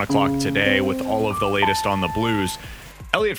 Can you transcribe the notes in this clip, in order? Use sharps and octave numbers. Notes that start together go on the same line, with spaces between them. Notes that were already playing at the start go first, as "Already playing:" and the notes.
C#3
C4
D6
A5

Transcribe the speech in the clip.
o'clock today with all of the latest on the Blues. Elliot